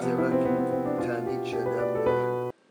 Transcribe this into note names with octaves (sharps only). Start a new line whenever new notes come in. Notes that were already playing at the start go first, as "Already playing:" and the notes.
Already playing: C3 F3 B3
E4
C4
C3 F3 B3
B3
C4
D4
B2 F4
G4
B2 G4
B4
D5
A4
B2 B4